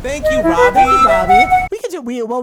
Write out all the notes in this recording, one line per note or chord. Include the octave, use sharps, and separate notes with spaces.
D#5
E4
B4
G5
E6
E5
F#5
F#5